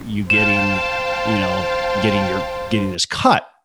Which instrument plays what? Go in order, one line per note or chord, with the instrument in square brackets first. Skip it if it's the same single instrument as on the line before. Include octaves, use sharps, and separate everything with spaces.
[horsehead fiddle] C5 [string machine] F5 G5 A5 [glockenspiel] E7